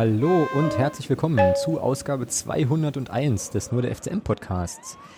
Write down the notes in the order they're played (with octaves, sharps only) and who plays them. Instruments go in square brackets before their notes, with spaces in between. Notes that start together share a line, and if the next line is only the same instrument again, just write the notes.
[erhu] C5
[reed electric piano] D#4 D5 D#5
[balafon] C#5 G#5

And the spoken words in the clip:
Hallo und herzlich willkommen zu Ausgabe 201 des Nur der FCM Podcasts.